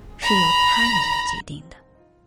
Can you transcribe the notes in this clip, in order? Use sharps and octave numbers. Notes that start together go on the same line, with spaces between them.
A#5 B5